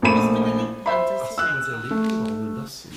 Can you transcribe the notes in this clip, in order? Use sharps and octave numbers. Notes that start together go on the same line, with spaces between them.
A#1 A#2 A3 B5 D#7
C5 E5 B5
E6 F#6
A3